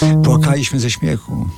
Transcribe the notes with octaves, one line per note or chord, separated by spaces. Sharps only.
D#3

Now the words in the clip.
płakaliśmy ze śmiechu.